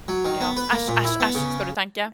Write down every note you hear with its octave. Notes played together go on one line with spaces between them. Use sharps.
F#3
D#3
B3
B4
A#3
A#2
E4
B3
C#3